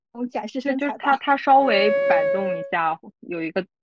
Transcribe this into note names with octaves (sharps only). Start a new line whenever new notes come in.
C#5